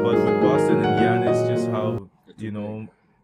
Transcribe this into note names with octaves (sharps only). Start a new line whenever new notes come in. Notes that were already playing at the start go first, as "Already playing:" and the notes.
Already playing: G#2 F#3 A#4
G#2 F#3 G#4
G#4
G#2 D#3 F#3 G#4
A#4
G#2 D#3 F#3
F#5
A#2 F#3 F#5
A#2 F#3 D#5
A#2 F#3
A#2